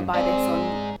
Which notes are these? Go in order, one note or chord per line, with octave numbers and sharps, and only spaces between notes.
G#2 C4 G#4 D5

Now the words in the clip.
buy this on